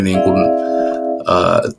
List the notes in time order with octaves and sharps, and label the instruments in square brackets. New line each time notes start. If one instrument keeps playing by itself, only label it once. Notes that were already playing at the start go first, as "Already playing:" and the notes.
[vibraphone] C4 E4 G#4 D5 E5 F5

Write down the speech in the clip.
niin kuin, äh,